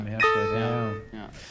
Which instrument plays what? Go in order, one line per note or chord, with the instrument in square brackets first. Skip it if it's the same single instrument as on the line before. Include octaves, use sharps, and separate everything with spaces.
[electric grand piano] A4 D#6 A6 A#6 D#7